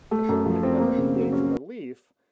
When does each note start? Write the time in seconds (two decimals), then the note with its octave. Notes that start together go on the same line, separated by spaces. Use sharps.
0.11 A3
0.29 F#2
0.46 F3
0.63 C4
0.80 A#3
0.97 C#3
1.15 F#3
1.32 C#4